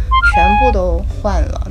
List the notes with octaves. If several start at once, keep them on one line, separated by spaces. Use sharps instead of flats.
C6
F6
G#5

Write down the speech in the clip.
全部都换了。